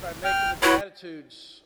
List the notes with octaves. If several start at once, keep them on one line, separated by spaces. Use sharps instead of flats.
G5 F6
E4 F#4 B4 C#5